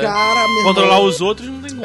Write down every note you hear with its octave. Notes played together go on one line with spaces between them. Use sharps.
C6
B4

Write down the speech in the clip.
cara, meu Controlar irmão, os outros não tem como.